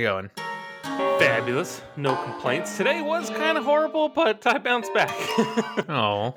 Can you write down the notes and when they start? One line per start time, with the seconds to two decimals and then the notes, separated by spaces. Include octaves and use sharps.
0.37 A4 A#4 C#5
0.83 A#3 C#4 D#4
0.99 G4 C#5
1.19 B2 D4
2.06 F3 D4
2.46 G#2 A#4 D#5
2.82 A#4
3.22 A3 G4 D5
4.69 F5
4.82 G4 D5 A#5
5.08 F5 D6 D#7
5.28 A4 A#5 B5 C#6
5.46 A3
5.59 A5 D6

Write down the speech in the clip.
going? Fabulous. No complaints. Today was kind of horrible, but I bounced back. Oh,